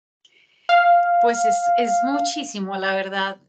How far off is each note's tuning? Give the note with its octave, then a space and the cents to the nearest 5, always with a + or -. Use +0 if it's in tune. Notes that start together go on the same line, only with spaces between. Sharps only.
F5 +0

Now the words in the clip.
Pues es, es, muchísimo, la verdad.